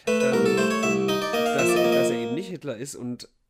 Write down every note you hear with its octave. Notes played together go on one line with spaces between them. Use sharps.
A3 B4
B4
C2 A#4
A4
A3 C5
C#5
C2 E5
D#4 D#5
D5
A#3 D#5
F5
F3 E5
D5
D#5
A#3
D#5